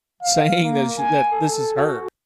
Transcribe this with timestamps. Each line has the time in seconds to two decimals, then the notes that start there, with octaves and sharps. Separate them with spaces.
0.22 F5
0.63 A#3
0.99 G#5
1.32 A4
1.76 F#4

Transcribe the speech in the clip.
saying that she, that this is her.